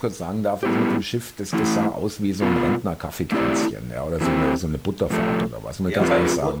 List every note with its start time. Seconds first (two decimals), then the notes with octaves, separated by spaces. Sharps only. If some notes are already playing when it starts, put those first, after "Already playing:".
0.63 G3 B3 E4 G4
1.53 E3 A3 E4
2.42 B2 B3 F4
3.32 A3 C4 E4 G4 D5
4.21 E3 G3 C4 G4
5.10 A2 F3 A3
6.00 F3 A3 C4 F4 B4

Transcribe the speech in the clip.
kurz sagen darf, also mit dem Schiff, das, das sah aus wie so ein Rentner-Kaffeekränzchen, ja, oder so eine, so eine Butterfahrt oder was. Muss ja, ganz bei dem sagen,